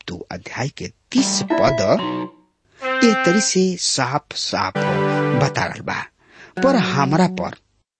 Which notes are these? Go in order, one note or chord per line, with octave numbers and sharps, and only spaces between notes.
G3 A3 E4
E4 F4 D5 E5
F#3 D#4 C6
C4
D3 G3 G4 B4
F#3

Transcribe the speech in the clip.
दो अध्याय के तीस पद ए तरी से साफ़ साफ़ बता रहा बा। पर हमरा पर